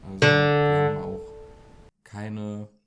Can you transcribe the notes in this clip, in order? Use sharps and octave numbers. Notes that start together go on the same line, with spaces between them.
D3